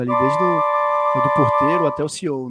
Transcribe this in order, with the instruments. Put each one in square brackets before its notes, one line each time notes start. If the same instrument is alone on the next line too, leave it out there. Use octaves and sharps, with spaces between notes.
[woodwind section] D5 A5 B5 C6 D6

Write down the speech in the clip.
ali, desde do, do porteiro até o CEO,